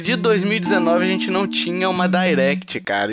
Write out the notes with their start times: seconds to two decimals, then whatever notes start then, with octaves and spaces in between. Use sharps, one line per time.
0.05 F3
0.66 A#3 D#4 A5
1.95 F#3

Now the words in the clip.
de 2019 a gente não tinha uma Direct, cara.